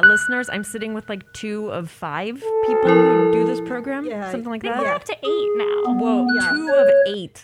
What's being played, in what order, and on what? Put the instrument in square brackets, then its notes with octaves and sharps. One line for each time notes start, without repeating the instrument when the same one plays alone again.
[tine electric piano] F#6
[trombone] A4
[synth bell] F3 E4 A#4
[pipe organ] G#4
B3
F#6
C#5